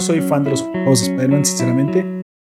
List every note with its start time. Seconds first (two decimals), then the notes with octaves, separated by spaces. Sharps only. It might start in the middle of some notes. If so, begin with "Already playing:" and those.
Already playing: F#3
0.18 C#4
0.46 E4
0.74 F#3
1.03 C#4
1.31 F#3
1.60 E4
1.88 F#3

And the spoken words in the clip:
soy fan de los juegos de Spider-Man, sinceramente,